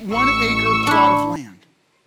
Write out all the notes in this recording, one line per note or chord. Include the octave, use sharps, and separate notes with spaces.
A1 C#6 E6
D4 E4